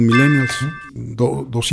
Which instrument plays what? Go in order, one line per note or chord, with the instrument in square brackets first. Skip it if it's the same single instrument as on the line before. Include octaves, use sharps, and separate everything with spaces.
[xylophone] D6 G6 A6 C7 E7